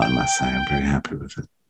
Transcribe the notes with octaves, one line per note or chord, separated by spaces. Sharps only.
G5